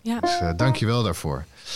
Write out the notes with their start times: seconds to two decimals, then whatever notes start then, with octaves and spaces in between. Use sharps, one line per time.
0.23 F4
0.60 D#4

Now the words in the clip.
Ja. Dus eh dank je wel daarvoor.